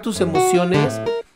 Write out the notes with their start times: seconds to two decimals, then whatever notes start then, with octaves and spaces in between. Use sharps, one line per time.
0.16 F#2
0.35 F#4
0.54 F4
0.74 D3
0.86 A2
1.06 A#4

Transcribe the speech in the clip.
tus emociones,